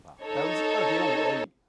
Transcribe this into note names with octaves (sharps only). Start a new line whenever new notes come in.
D#4 A4 C#5